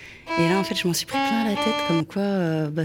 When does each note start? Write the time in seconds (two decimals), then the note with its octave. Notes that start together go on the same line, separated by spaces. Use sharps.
0.27 E4
1.12 C#4
1.54 D4